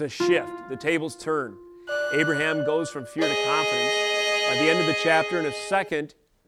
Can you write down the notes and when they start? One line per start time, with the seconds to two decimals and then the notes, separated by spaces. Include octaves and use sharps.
0.20 F4
1.89 D5 F#6
3.19 G#4 D#5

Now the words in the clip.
a shift. The tables turn. Abraham goes from fear to confidence. By the end of the chapter, in a second